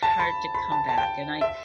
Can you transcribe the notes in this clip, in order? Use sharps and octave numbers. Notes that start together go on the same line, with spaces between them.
A5
B5
B5
A5
A5
G5
E5